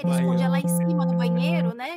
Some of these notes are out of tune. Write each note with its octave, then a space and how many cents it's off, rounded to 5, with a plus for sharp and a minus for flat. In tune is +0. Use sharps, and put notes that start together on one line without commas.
F3 -5
F3 -20